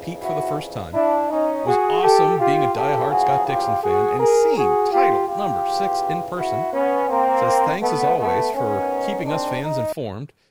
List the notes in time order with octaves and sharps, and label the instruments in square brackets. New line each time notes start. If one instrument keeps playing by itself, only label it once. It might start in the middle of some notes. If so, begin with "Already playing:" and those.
Already playing: [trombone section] F2 C#3 E3
E4 F#4
D4 E4
C#4 D#4
F#4 G#4
G4 A4
F4 G4
E2 C#3 F3 G4 A4
F#4 G#4
F4 G4
F#4 G#4
G#4 A#4
F#4 G#4
F4 G4
F4 G4
E2 C#3 E3
E4 F#4
B3 C#4
A#3 C4
A3 B3
A3 B3
G#2 D#3 B3 C#4
C4 D4
D#4